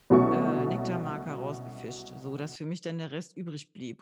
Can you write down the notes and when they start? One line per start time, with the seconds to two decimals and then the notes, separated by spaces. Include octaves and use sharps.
0.10 C2 B2 F#3 A3 C#4 C#6